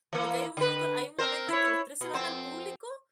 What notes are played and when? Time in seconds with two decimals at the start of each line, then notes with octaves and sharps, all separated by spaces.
0.13 E3 A#3
0.57 D3 B4
1.19 C4 A#4 C5
1.48 E4 C#5
2.01 B2
2.14 F2 C4 C5